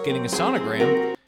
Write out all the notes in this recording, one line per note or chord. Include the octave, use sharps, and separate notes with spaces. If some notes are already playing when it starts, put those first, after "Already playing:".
Already playing: F#3 A#4 C#5
C4
F#3 G#4 C5
C4
C4 F#4 A#4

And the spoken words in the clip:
getting a sonogram.